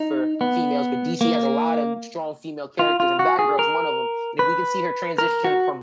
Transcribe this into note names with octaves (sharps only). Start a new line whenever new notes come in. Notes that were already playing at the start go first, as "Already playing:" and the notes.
Already playing: D#4
B3
A#3
F4
F4
F#4
G#4
A#4
B4
A#4
F#4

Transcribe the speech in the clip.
for females, but DC has a lot of strong female characters, and Batgirl's one of them. And if we can see her transition from